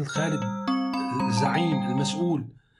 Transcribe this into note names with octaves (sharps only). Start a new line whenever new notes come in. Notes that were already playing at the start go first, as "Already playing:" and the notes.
F6
G3 E6
G3
C4 C#6
C4 B5
G3 A#5
A5
C4
G5
G3
G3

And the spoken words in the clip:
الخالد الزعيم المسؤول